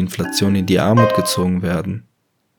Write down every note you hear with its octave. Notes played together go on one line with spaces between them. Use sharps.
C#4 D#4
C5 D#5 G5 C6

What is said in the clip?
Inflation in die Armut gezogen werden.